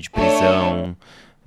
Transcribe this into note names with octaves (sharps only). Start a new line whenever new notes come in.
A3 D4 A4 C#5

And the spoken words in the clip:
de prisão.